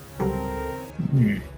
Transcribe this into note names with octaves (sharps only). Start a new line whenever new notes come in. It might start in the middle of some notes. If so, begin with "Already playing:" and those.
C#2 C3 F#3 G3 C4 A4 A#4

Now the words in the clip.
Hmm.